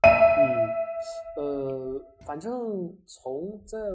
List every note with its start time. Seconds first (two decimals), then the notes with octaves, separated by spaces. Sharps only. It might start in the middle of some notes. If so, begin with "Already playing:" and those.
0.04 E5 D#7